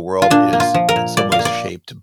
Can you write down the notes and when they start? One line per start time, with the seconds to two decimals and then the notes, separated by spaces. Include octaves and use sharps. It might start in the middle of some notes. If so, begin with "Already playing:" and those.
0.22 F4
0.30 A#2 D4
0.53 A#3
0.60 F4
0.74 F3
0.89 A#4
0.96 A#2
1.17 A#2 D5
1.32 F5
1.39 A#3
1.45 D5